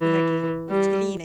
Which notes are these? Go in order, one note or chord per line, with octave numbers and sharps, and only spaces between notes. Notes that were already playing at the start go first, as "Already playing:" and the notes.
Already playing: E3
G3